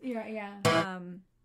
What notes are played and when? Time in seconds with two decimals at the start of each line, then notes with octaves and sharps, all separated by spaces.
0.65 E3